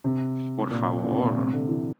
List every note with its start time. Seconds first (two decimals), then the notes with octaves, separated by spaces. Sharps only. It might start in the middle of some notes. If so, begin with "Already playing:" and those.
0.04 C3
0.71 A#2
1.03 A#2
1.11 C3
1.18 A#2
1.37 C3
1.53 D3
1.69 E3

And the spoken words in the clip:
por favor,